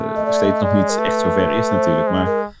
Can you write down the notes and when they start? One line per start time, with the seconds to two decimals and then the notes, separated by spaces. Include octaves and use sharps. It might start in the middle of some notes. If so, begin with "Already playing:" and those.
Already playing: A3
0.16 D#5
0.26 D5
0.44 D#5
0.62 G#3 D5
0.90 A#4
0.98 A3 B4
1.71 C5
2.07 G#3
2.26 A#4